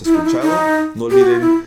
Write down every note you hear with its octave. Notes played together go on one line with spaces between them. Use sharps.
E4
D#4
E4
D#4
G4
F#4
F4
E4